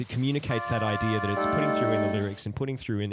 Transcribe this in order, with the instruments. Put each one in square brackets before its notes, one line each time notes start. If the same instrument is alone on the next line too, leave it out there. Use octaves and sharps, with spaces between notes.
[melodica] F4 D5
[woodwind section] G3 A3 A4 [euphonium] D#4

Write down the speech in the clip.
It communicates that idea that it's putting through in the lyrics and putting through in,